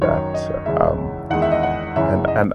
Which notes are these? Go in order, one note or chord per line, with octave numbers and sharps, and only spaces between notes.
F#2 D#3 F#3 C#5
D#5
E2 C#3 E3 G#3 E5
E2 D#3 G#3 F#5
E5
D#5
F#5
F#2 C#3 E3 E5
D#5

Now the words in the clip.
that um, uh, and, and